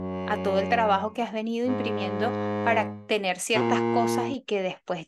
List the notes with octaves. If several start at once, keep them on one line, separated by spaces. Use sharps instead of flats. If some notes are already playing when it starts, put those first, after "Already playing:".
Already playing: F#2
G#2
B2
A#2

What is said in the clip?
a todo el trabajo que has venido imprimiendo para tener ciertas cosas y que después